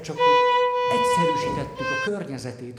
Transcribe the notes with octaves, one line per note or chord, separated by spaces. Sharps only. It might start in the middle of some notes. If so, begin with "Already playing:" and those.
B4
B4
C5